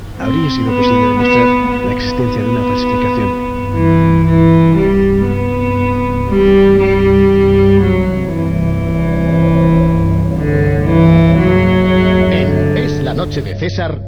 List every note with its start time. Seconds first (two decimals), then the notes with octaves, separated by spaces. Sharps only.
0.17 C4
0.69 B3
1.19 B3
1.70 B3
3.74 E3
4.25 E3
4.76 G3
5.27 B3
6.29 G3
6.79 G3
7.81 F#3
8.32 E3
10.36 D3
10.87 E3
11.37 F#3
12.39 D3